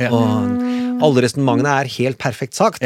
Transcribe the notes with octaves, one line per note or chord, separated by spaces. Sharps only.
B3
C#4